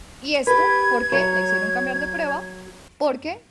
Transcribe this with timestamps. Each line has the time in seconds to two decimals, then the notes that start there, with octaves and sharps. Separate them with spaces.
0.47 G4 B4 G#6
1.12 F#3 C#5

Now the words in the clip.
Y esto porque la hicieron cambiar de prueba, porque